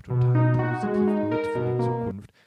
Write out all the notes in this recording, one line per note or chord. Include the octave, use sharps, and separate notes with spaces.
B2
D#4
F#4
G#3
D#4
A#4
B2
A#3